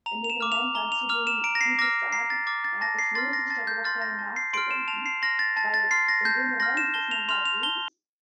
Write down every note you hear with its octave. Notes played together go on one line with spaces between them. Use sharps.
A#5 F7
F7
E7
D6 F6
F7
A#5 G7
F7
D6 F6 F7
E7
A#5 D7
A#6
C7
D6 F6 A#6
A#5 C7
A6
D6 F6 A6
A6
A5 A#6
C7
C6 F6 A6
A#6
A5 A6
G6
C6 F6 A6
A#6
A5
C7
C6 F6 D7
E7
A5 F7
C7
C6 F6 A#6
A6
A5 A6
A6
C6 F6 C7
A#6
A5 G6
C6 F6 A#6
E7
A5 G7
F7
C6 F6 F7
F7
A5 G7